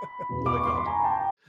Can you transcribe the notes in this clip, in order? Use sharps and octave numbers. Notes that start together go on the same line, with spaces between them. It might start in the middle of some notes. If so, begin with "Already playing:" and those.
Already playing: B5
E2 B2
D6
C#6
C6
B5
G#5 A#5
G5 A5